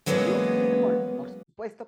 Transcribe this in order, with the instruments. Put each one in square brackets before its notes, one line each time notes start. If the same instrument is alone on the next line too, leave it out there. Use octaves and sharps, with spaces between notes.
[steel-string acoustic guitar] E3 F#3 G#3 A#3 B3 C#4